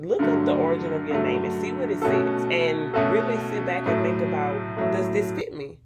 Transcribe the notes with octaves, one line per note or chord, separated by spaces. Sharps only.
G2 D3 F#3 A3
G2 D3 F#3 A3
B2 A3 C#4 F#4 A4
B2 A3 C#4 F#4 A4
A2 F#3 A3
A2 F#3 A3